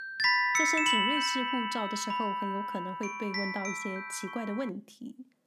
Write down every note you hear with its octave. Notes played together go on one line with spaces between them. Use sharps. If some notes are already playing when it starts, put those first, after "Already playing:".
Already playing: G6
A6
B5 B6
E6 C#7
E7
B5 F#7
G6
B5
E6
B5
G6
B5
C#6 D7
A5 B6
E6 D7
G6
C#6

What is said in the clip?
在申请瑞士护照的时候，很有可能会被问到一些奇怪的问题，